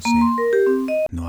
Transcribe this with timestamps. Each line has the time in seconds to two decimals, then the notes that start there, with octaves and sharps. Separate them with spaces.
0.05 A#3
0.21 C6
0.38 A#4
0.53 G4
0.67 C4
0.88 D#5